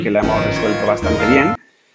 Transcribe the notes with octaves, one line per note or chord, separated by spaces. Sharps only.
G1 D#3 F3 B3 C#4
F4 C#6 G#6
E2 G#2 D3 A#4 D#5
F5 A5 E6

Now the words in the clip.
que la hemos resuelto bastante bien.